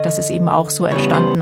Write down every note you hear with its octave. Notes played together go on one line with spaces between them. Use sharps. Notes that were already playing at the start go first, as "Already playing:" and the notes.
Already playing: D3 D#5
C#3 E3 G3 B3 C#5
C5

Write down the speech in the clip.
Das ist eben auch so entstanden